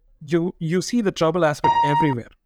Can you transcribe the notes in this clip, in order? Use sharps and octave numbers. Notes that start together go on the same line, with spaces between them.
A#5